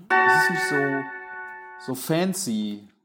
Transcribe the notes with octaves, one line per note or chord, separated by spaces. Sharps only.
F#4 A5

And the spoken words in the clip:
Es ist nicht so, so fancy